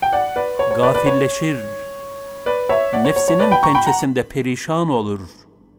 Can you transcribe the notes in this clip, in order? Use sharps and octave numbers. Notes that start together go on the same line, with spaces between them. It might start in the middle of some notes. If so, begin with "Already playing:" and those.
G5
D5 F#5
B4 D5
C#5
C#5
B4 D5
B4 D5
C#5
B4 D5
C#5 E5
D5 F#5
C#5
C#5
C#5
B4 D5
G5 B5
A#5 C#6
G5 B5
F#5 A#5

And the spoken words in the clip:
Gafilleşir, nefsinin pençesinde perişan olur.